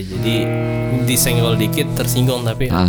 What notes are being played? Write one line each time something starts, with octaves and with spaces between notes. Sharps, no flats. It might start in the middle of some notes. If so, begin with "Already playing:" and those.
A#2 D#3
B2 E3
B2